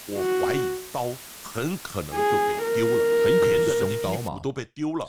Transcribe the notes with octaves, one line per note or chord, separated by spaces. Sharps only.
F#4
G#4
A#4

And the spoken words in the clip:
我怀疑刀。很可能就被丢了，很可能是凶刀嘛，都被丢了。